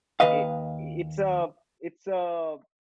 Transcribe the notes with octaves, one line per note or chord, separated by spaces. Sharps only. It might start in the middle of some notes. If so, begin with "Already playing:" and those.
D#2 B4 D#5 F5